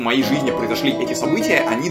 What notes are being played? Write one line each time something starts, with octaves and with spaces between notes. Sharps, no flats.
G#2 E3 G3 C#4 D#5
E5
B4
G#4
G4
E4
D#4
D#4
D#4
E4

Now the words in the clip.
моей жизни произошли эти события, они